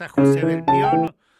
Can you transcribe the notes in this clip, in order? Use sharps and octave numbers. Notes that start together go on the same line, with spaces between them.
C#3
E3
C#3 A5
G5
E3